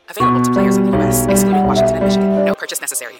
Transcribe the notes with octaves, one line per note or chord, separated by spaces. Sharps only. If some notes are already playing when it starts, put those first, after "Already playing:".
B2 C#6
G3
B1
G3
F#5
B1
E5
G3
D4